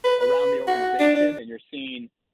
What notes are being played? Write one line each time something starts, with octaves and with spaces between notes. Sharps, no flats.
B4
B4
F#4
D4
D4